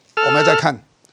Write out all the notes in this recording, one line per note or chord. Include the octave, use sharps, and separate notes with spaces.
A4 F6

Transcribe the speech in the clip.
我们要再看。